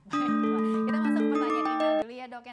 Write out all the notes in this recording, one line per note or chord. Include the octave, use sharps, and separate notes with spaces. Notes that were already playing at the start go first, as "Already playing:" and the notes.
D4 D#6
A3
A4
A3
A3
A3
D4
A4
D#4 D#6
D#4 D6
D#4 G5
D#4 D#5